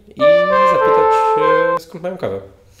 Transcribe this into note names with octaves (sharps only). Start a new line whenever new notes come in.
D5
C5
A4
C5